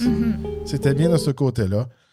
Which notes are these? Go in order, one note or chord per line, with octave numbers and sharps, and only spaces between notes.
D#2 D#3 F#3 A3 G4
G#4
A4
B4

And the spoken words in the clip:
Mhm. C'était bien de ce côté-là.